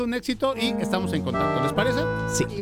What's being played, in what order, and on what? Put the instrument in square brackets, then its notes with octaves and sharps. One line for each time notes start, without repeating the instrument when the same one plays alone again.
[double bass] G#3 A#3
F#2
[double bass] D#3 D4 [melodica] G4 E5
[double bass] A1 E3 [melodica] B4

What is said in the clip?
un éxito y estamos en contacto. ¿Les parece? Sí,